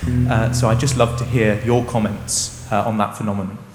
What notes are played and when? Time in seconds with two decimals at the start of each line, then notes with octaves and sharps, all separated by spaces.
0.03 E2 B2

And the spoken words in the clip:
Uh, so I'd just love to hear your comments uh, on that phenomenon.